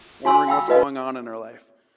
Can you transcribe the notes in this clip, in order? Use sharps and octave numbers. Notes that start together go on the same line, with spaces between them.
F#4 G#5 C6 E6
F5 G5 B5 E6
F#4 A4 B4 D#5 F5